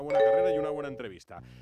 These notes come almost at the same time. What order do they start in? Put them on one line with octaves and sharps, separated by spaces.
C#5 G5 A4